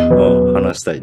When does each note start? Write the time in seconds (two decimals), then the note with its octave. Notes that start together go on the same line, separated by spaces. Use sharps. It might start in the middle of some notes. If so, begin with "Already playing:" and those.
Already playing: E2 D#5
0.10 F#3 B4